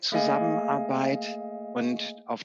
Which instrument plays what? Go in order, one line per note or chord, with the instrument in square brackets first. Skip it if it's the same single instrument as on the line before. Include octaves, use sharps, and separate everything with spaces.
[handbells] A3 A#3 G#4 D#5 F5 G#5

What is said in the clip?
Zusammenarbeit und auf